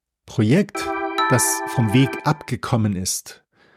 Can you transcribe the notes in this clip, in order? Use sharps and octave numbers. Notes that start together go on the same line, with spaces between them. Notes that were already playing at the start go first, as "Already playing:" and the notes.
E4 G4 G5 E6
A5 B5 E6 A6